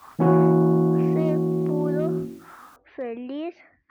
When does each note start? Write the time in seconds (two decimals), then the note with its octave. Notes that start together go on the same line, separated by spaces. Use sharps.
0.19 E3 A#3 C#4 E4 F#4